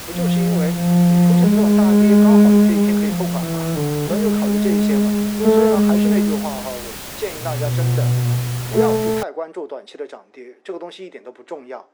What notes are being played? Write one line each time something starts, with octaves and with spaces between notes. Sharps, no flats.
F3
F3
G#3
G#3
F3
E3
D3
G#3
A3
G#3
B2
A3